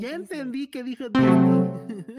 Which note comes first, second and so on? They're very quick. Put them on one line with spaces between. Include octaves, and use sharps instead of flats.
C4 C3 A3 F#3